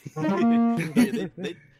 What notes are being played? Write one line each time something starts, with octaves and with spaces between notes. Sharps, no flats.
D#3
D#4
G3
F4
A#3